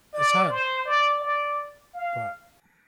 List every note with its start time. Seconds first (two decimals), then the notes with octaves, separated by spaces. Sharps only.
0.13 D5
0.49 C5
0.85 D5
1.22 D5
1.94 F5